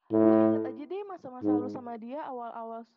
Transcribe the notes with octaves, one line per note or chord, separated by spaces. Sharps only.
A2
G#2